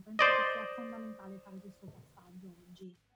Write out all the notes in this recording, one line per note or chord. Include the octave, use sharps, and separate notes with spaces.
C5 D5 D#5